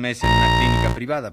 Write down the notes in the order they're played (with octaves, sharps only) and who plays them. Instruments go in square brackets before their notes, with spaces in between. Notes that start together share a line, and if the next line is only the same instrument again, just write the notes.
[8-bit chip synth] A#1 [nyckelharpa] A#5